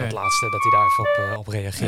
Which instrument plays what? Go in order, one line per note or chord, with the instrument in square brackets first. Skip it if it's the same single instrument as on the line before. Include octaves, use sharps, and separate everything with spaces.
[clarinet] D6
C#6
D5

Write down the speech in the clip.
dat laatste dat hij daar even op, eh, op Ja, reageerde.